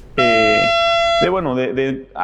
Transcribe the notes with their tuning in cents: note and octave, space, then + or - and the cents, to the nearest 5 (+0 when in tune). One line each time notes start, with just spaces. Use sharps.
E5 +45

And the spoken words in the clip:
eh, bueno, de,